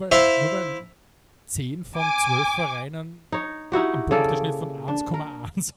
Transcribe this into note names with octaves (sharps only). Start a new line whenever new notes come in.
E4 C5 E5 F5
G#5 D6
D#4 C#5
D#4 E4 F#4 G4
C#3 A#3 A4 D5
D4
A#4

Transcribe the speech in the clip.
weil, nur weil 10 von 12 Vereinen am Punkteschnitt von 1,1